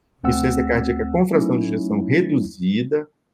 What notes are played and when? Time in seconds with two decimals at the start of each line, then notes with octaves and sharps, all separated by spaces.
0.24 D2 A3 C4 F#5 E6
1.33 F#3 A3 C#4 D#4 E4